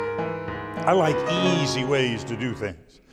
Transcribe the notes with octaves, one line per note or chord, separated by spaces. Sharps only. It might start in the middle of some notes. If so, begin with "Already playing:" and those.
Already playing: G#2 A#4
E3
G#2
E3
C#2 B4
D#5
C#3 F#3
C#5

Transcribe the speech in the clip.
I like easy ways to do things.